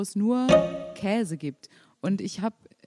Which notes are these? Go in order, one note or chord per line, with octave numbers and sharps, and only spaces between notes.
F3 C#4 D#5